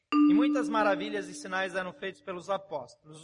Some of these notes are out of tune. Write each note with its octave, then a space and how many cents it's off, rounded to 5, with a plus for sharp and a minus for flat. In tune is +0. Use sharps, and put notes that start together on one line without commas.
D4 +10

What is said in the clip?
e muitas maravilhas e sinais eram feitos pelos apóstolos.